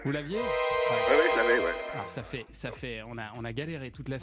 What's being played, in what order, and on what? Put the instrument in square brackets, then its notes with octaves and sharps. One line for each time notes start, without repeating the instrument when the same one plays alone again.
[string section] A#4 B4 D#5 E5 G5 C6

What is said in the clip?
Vous l'aviez? Ah, Ouais, ouais, je l'avais, ouais. Alors ça fait, ça fait, on a, on a galéré toute la Oui.